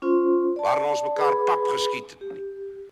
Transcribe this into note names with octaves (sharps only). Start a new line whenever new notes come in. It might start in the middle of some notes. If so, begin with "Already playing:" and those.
C#4 F4 C5 C6
D5 A5
G#4 B4 B5
G4